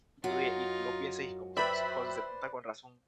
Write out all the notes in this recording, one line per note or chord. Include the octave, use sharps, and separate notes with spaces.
F#2 D#4 F4 F#4
B4 C5 D5 E5 G5 B5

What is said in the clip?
Y tú, y tú lo piensas y es como estos hijos de puta con razón